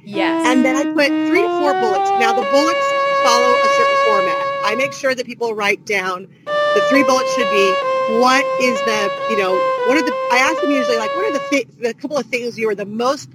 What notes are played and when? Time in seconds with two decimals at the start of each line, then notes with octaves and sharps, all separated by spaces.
0.15 E4
0.45 D#4
1.06 D#4
1.36 F4
1.67 F#4
1.96 G4
2.41 C#5
6.49 D5
6.95 C5
7.41 C#5
7.85 C5
8.31 C5
8.76 C#5
9.21 C#5
9.52 C5
9.81 B4
10.12 C5
10.57 D5
11.03 C#5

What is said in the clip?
Yes. And then I put three to four bullets. Now the bullets follow a certain format. I make sure that people write down the three bullets should be what is the, you know, what are the, I ask them usually like, what are the, th- the couple of things you are the most